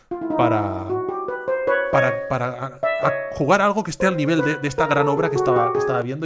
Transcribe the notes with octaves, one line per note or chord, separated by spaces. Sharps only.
F4
E4
D#4
E4
F#4
G4
B4
C5
B4 C#5
C#5 D#5
D5 E5
C#5 D#5
C5
B4
A#4
A4
G#4
F#4
F#4
G4
G#4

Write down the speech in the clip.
para, para, para jugar algo que esté al nivel de, esta gran obra que estaba, que estaba viendo